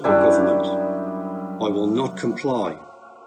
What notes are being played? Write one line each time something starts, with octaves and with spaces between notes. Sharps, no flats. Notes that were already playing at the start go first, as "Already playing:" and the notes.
F#2 G3 D4 E4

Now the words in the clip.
or government. I will not comply,